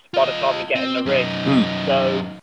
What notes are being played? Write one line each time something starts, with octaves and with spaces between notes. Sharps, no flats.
F4 D#5
C4
F#2 D#4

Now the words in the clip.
by the time we get in the ring. Hmm. So,